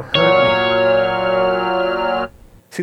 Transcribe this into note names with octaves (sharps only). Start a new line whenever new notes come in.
A#2 F#3 C#5 F6